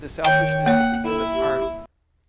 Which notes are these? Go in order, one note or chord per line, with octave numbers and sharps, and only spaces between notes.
D#3 C#5 G5
A#3 C#5 F#5
E4 A4 E5
G4